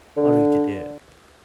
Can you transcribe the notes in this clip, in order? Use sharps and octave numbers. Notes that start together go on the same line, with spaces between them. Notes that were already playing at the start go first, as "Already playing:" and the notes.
D3